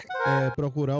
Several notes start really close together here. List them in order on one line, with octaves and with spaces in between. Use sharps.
F#5 C5 A#4 G#5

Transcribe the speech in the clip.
é, procurar